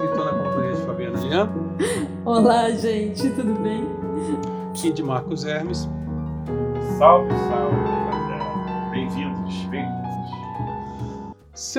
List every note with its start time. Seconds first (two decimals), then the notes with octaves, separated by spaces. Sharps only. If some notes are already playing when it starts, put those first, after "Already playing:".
Already playing: E3 C#5
0.12 B4
0.18 C#5
0.31 F#2
0.45 C#5
0.72 E3
1.14 F#2
1.55 E3
1.95 F#2
2.36 E3 D#5
2.78 F#2
3.19 C#3 B4
3.47 A4
3.60 E3
3.74 G#4
4.01 F#2 A4
4.29 A4
4.42 F#2
4.83 D#3 G#4
5.25 F#3
5.66 D#2
6.07 D#2
6.48 B2 G#4
6.75 G#4
6.89 F#3
7.03 G#4
7.30 C#2 F#4
7.50 G#4
7.71 C#2 A4
7.86 A5
7.92 G#5
8.12 D#3 B5
8.40 B5
8.54 F#3
8.67 A5
8.94 F#2
9.36 F#2
9.76 B2 F#5
10.04 G#5
10.17 F#3
10.32 B5
10.43 A5
10.55 C#2 G#5
10.67 A5
11.00 C#2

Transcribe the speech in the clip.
e estou na companhia de Fabiana Lian. Olá, gente, tudo bem? E de Marcos Hermes. Salve, salve, rapaziada. Bem-vindos, bem-vindos. Se